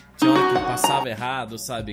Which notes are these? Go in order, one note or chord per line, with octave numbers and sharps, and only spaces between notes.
D#4
F#4
F#5
A#5